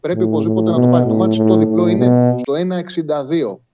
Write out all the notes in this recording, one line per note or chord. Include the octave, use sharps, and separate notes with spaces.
A2
A2
B2
A2
A2
A2
B2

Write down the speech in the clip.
Πρέπει οπωσδήποτε να το πάρει το μάτς. Το διπλό είναι στο 1,62.